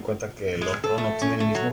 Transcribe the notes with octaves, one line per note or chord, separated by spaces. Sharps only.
G#3
A4
A3
C#4
A3
F#3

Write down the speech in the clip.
cuenta que el otro no tiene el mismo